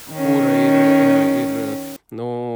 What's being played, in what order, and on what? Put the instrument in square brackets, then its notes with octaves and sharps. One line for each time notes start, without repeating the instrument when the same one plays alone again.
[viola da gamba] D#3 C#4